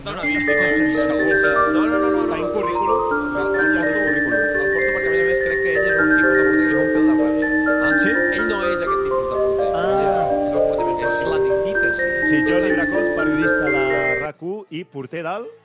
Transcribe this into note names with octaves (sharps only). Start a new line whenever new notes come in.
D4 C7
A#6
A4 D5 A6
A#6
D#4
A#4 D5
G4 A6
G6
A#4 D5 F6
D6
D#4
G4 D5
F4
A#4 D5
F4 C6
A#5
A4 C5 D6
D#6
D4 F6
G4 D5
A6
D#4 G6
A#4 D5 A#6
A#6
D4 A6
A4 D5 G6
G4 A6
A#6
C5 C7
G4 A#6
C5
A6
G4 A#6
A#4 D5 A6
G6
D#4 F6
G6
G4 C5 A6
A#6
D#4 A#6
A4 C5
D#4
A#4 D5
D#4 A6
A#4 D5 F6
A6
D4 G6
A#6
F4 C5 A6
F4 F6
C5 D#6
G4 D6
C5 C6
G4 D#5
D5 F5
G4 D#5
G5
F5
D5
F5
D4 D5
A4 C5 D#5
F4 A#5
A#4 D5 G6
G4
D5
F4 G6
C5 A#6
D#4 A#6
A4 C5
D4 A6
F4 A4 D5
D#4 F6
A4 C5 G6
G4 C7
A#4 D5 A#6
C7